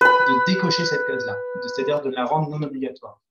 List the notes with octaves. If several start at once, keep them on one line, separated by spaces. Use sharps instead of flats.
B4 B5